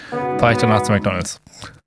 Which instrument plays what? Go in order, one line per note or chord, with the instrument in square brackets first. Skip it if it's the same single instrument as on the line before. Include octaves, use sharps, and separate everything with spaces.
[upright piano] C#3 [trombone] B3
[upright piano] B2
G#2
F#2 B2
[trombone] B3
[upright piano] G#2